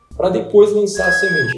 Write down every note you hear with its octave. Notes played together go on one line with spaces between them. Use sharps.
G#6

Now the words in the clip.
para depois lançar a semente.